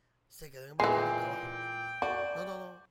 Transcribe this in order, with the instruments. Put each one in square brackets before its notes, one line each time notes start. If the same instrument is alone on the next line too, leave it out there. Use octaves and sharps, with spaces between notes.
[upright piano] A#2 C7 [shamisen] E3 G#3 [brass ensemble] G5
[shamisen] F#4 [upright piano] D5